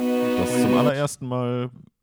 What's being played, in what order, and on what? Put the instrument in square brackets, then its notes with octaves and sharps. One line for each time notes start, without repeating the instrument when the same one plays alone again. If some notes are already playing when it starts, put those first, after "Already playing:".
Already playing: [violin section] B3 D#4 F#4